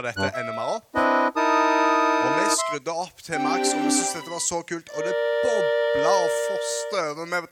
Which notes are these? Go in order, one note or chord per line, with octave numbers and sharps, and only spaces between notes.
G2 F#6
E5
C4 D4 E4 B4 D#5
D#4 E4 A#4 A5 D#6
E5 C6
C4 D4 G4 G5
B5
A#4 D5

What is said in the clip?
dette enda mer opp? Og vi skrudde opp til maks, og vi syntes dette var så kult. Og det bobla og foste over. Vi